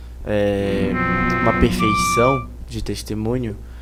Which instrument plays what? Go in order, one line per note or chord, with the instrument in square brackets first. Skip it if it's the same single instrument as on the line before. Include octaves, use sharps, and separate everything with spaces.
[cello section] F#2 B2 F3
[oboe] C4
D6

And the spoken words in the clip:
é, uma perfeição de testemunho,